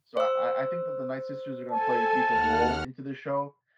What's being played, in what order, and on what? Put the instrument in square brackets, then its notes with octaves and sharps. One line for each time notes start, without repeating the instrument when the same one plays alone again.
[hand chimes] C5 E6
[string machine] A4 G#5 [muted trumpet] A5
[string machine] D#2 F#5 F6